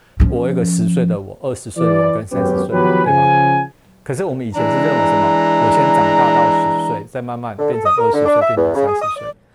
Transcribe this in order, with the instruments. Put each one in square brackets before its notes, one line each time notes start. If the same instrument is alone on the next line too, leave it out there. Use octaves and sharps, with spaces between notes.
[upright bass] F3 C#4
[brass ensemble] E3 D5
G#1 F#2 B3 C#4 G4
D#3 F3 F#3 B3 G4 B4
C#3 F3 G#5
[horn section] E3 G#3 D4 A#5
[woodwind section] D3
A4
D#6
A#4
D3
D4
E5
E2
C#3
G#4
D#6
D5